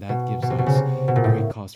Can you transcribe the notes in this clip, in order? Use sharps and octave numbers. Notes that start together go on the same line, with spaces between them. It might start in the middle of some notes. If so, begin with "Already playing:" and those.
B2
B2
C3
B2
C#3
C3
B2
A#2
A2